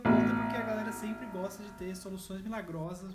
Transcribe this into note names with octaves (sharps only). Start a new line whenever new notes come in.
A1 B2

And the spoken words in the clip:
ponto é porque a galera sempre gosta de ter soluções milagrosas